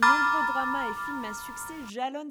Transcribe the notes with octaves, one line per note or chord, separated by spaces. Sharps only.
A#5 B5 D6 F6 A6